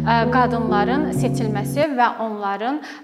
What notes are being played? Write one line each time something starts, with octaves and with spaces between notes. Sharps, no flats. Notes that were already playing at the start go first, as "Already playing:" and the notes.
Already playing: D#2
B3
F#3
C#3